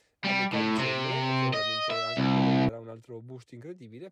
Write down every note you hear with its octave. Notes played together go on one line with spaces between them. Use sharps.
G3
A2
C3
D#5
E5
C2